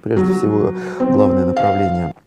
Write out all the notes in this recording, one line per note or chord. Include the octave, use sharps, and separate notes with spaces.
F#3
C4
F5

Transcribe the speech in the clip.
Прежде всего, главное направление